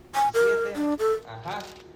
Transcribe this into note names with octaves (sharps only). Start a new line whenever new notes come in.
G#5
A#4
D4
A4